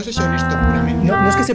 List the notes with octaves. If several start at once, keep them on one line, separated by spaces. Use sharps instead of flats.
E2 C4
E3 A#3
F2 C3 G4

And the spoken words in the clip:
sé si honesto puramente. No, no es que se